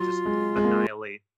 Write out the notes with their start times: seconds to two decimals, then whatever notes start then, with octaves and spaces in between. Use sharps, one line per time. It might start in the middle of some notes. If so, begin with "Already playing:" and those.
Already playing: F#3 F4
0.26 G#3
0.56 G#3
0.64 A#3